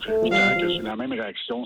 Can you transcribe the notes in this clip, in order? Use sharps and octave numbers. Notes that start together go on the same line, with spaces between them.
A3
F3
G3 F5
F3